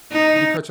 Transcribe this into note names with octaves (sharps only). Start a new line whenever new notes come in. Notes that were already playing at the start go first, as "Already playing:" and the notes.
D#4